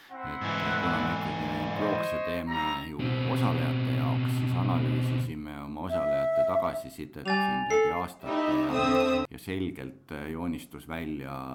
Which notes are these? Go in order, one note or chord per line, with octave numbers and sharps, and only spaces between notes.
C4 E4 F#5
G#2 E3
C5 C#5 D#5
G3 E4 A#5
B2 C4
E5
G3 G#5 A6 F7
A4 C7
D#4 E4 G4 D5 E5
E2 D3 C4 E5 D#6 E6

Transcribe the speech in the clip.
et kuna me ikkagi neid jookse teeme ju osalejate jaoks, siis analüüsisime oma osalejate tagasisidet siin läbi aastate ja, ja selgelt joonistus välja